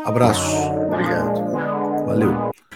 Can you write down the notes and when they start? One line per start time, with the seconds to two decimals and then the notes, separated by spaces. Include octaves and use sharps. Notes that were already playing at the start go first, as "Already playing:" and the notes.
Already playing: D#4
0.23 F#2 D3 F#3
0.88 A#2 F3 G#3 D4
1.53 D3 G#3 B3
2.16 A#2 G#3 B3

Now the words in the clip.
Abraço. Obrigado. Valeu.